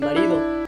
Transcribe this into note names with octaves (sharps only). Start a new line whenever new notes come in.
D4
E4
D4